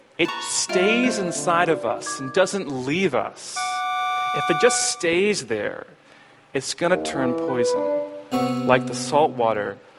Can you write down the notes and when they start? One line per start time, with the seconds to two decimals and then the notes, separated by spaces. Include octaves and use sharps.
0.25 B4 A5 A#5 C#6
0.69 G3 F4 D#5 E5 F6 D7
1.03 A3 C4 C5
1.35 D3
1.69 D#3 F#4 D5
2.06 D6 G#6
3.56 F#5 D6
6.94 D#2
7.14 E3
7.48 B4
7.76 D4
8.32 C3 B3 E5 C#6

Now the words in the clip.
it stays inside of us and doesn't leave us, if it just stays there, it's going to turn poison, like the salt water